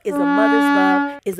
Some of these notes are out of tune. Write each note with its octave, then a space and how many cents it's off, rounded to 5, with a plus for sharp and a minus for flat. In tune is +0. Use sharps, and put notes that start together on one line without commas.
C#4 +45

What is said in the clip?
is a mother's love is